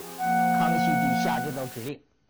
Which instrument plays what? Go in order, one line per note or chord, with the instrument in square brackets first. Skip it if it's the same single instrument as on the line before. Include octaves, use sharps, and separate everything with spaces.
[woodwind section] F3 A#3 F#5